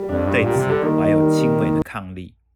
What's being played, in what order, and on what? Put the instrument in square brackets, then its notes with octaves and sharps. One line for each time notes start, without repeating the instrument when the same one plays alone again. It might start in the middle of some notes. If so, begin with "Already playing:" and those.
Already playing: [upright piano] G3 G4
[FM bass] F2 [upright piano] D4
[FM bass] G2 [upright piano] G3
[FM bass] A#2
[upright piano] G4
[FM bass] C3
[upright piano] G3
[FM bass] D3
[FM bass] D#3 [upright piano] A#3
[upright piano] D#4
G3
C3
A#3